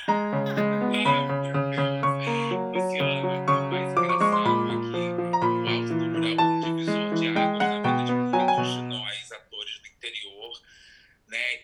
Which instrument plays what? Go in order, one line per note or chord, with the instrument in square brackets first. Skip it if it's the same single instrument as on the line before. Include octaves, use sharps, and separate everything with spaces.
[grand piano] G#3 A#5
C#3
G#3
B3
C#3 B5
C#3
C#3
C#3
C#3 C#6
A#3
F#3
F#3
C#3
F#3
C#3 C#6
F#3
F3 D6
C#6
G#3 C#6
C6
A#2 B5
A#2
F3
F3
A#5
A#2 B5
A#2
E3
E3
E3 A5
E3
G#3
E3
G#3 G5
G#3 F#5
B2 G5
B3
F#3 G#5
G5
G#5
B2